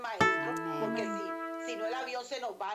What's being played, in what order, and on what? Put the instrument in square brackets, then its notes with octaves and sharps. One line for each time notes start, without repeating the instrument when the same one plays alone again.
[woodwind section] E4 [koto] A4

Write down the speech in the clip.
maestro, porque si, si no el avión se nos va,